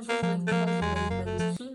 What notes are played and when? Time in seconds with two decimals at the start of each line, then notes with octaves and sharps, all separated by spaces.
0.09 A#3
0.23 F3 A#3
0.47 A3
0.52 F3 A#3
0.66 A#3
0.81 E2 G#3
0.95 G#3
1.10 F#1 A#3
1.25 A3
1.39 F3 A3